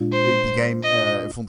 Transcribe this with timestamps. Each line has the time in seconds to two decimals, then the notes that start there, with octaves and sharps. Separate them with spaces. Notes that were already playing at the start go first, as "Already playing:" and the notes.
Already playing: A#2 G#3 D4 F4
0.12 C5
0.83 D#5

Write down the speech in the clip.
Die game eh, vond